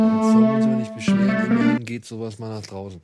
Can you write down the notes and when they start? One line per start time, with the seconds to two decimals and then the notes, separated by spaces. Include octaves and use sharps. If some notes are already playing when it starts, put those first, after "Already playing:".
Already playing: A3
1.08 G3
1.28 A3
1.51 A#3
1.61 D4